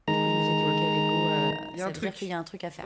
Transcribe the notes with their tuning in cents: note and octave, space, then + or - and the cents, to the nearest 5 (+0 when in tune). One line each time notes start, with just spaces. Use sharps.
D#3 +0 G#3 +0 A#5 +0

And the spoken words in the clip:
Du coup, je me suis dit cool. OK, y a ça veut dire qu'il y a un truc à faire.